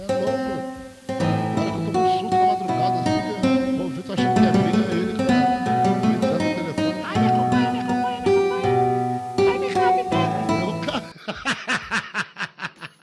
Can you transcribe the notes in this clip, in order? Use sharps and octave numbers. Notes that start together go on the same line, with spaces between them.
C4
C4
C4
A2 E3 D#4
E4
F#4
F#4
B2 E4
D#4
C4
B2 B3
A3
G3
A3
A3
C4
B3
B2 A3
G3
A3
C4
D#4
D#4
B2 A3
B3
B3
G4
B2
G4
F#4
A2 E3 E4
E4